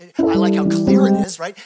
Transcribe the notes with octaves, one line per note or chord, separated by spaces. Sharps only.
E4 A4
G3
E3
G3 G#3 C4